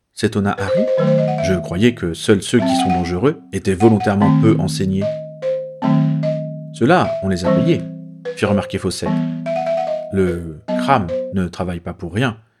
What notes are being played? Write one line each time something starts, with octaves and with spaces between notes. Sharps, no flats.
B4
C5
D#5
C5
D#3 F#3 A3 B4
C5
D#5
F#5
E5
F#3 C4 E5
G5
F#5
F#5
F#5
F#5
D#3 A3 C4
D#5
C5
D#3 F#3 A3 C4
D#5
E5
E3 G3 C4 C5
B4
C5
E3 G3 B3
E5
F#5
E5
F#5
D#5
B4
F#3 B3 D#5
C5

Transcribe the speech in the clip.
S'étonna Harry. Je croyais que seuls ceux qui sont dangereux étaient volontairement peu enseignés. Ceux-là, on les a payés, fit remarquer Fawcett. Le Cram ne travaille pas pour rien,